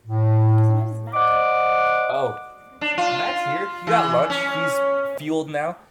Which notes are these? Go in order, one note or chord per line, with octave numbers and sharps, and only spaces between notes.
A2
C5 D5 D#5 F#5 D6
D4
F4
E3
C#4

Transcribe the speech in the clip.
Sometimes it's Matt too. Oh, Matt's here. He got lunch. He's fueled now.